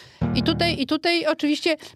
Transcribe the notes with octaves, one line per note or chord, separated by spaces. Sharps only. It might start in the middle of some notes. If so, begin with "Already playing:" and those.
D#2 A#2 G3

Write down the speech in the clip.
I tutaj, i tutaj oczywiście